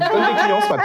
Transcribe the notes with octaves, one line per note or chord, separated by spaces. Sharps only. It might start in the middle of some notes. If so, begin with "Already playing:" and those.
A4
F4 G#4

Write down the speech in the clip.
Donne des clients ce